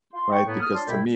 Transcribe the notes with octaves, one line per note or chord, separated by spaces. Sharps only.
F4 C6
G5 C#6
A2 A#3 B3
D#6 F6
D4 F4 C#5 A5 C6
C2 B2 A3 E4 G5 B5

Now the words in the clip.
right? Because to me,